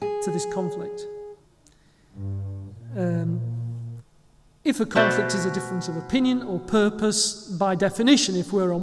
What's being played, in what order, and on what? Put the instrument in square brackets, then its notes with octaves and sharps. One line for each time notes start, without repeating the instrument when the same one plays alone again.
[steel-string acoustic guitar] G#4
[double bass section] G2
A#2
[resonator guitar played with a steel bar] B2 A3 F#4 C5 D5 E5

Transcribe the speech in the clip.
to this conflict. Um, if a conflict is a difference of opinion or purpose, by definition, if we're on